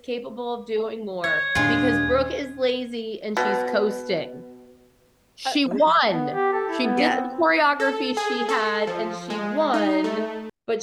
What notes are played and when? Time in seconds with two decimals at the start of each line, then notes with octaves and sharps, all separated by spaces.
1.24 C#5 G#6
1.55 D#2 A#2 G#3 D4 F4
3.37 B2
6.11 B3
6.31 G4
6.53 A4
6.69 E4
6.83 B3
7.10 C4
7.80 A4
8.17 G#4
8.49 A4
8.87 F3
9.30 G#3
9.74 D#4
10.04 A3